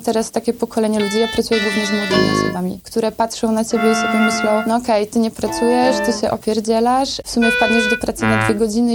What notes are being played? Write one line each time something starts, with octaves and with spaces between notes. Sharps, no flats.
A4
D4 E5
G#1 F4 F#4 D#5 C#6
A3 F5
B3 E4 F#4 A5
F3 G#3 C4 D5
B4
A2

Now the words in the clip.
teraz takie pokolenie ludzi, ja pracuję głównie z młodymi osobami, które patrzą na ciebie i sobie myślą, no okej, okay, ty nie pracujesz, ty się opierdzielasz, w sumie wpadniesz do pracy na dwie godziny